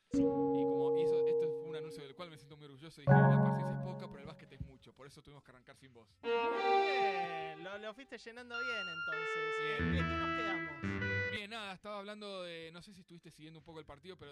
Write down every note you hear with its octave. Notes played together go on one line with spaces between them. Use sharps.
C#4 A#4
C#3 F#3 G#3
A#3
G4
F6
A4
E2
E4
G2
B4